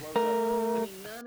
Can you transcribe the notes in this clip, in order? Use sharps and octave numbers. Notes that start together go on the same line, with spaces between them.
A3 A#4